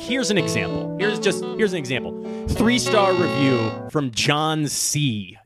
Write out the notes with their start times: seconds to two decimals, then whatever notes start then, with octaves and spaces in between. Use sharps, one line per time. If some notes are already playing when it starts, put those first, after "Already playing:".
Already playing: E4
0.08 B4
0.39 E3 A3
0.70 D4
1.01 A3 B3
1.22 C#4
1.32 F#3
1.42 B3
1.55 A3
1.63 F#3 G3
1.94 A3
2.24 G3 A3
2.55 B2 F#3
2.86 F#3 C#4
2.94 B3
3.02 C#4
3.17 A2
3.48 B3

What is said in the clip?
Here's an example. Here's just here's an example. Three star review from John C.